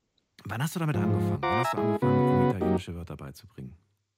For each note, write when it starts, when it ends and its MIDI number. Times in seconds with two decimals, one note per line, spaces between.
0.94 1.35 44
0.94 1.35 53
1.43 1.63 65
1.43 1.63 72
1.43 1.63 78
1.43 1.63 82
1.43 1.63 86
1.64 1.72 76
1.64 1.72 80
1.64 1.72 82
1.64 1.72 88
1.77 1.96 56
1.77 1.96 64
1.77 1.96 68
2.02 2.51 49
2.02 2.51 59
2.02 2.51 66
2.02 2.51 71
2.61 2.77 54
2.61 2.77 58
2.61 2.77 63
2.61 2.77 67